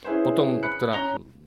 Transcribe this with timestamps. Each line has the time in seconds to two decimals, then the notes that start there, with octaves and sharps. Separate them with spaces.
0.04 C#4 E4 G#4 B4 C5
0.63 B5 F#6 C#7
0.93 C#4 A#5 A#6 F7 G7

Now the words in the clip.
potom, ak teda